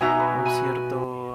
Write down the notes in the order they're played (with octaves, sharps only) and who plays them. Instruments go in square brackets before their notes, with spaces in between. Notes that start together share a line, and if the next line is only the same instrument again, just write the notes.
[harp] B2 D#4 A#5 [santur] F#4 E5 G#5
[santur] B4
[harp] G#5 B5 F#6